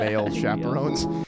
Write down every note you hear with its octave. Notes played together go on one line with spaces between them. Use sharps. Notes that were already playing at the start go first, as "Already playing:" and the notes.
C#2 C#3 E3
C#2 C#3 E3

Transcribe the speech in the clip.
male Yep. chaperones,